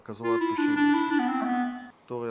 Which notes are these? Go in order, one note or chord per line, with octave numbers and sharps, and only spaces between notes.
F4
E4
D4
D4
E4
D4
B3
C4
A3
B3